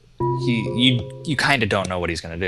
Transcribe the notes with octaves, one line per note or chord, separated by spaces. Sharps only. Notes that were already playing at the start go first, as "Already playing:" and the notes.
C3 F4
G#4 C5